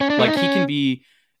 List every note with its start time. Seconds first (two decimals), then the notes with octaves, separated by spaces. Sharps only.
0.01 C#4
0.10 D4
0.19 A3
0.28 D#4
0.37 C#4